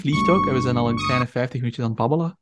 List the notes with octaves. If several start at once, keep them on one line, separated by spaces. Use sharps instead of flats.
G1 D2 C#6
C#6 D#6 C#7